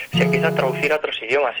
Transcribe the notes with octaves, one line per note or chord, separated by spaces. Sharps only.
D3 F3 D#4 E4 F#4 G#4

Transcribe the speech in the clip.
Se empieza a traducir a otros idiomas.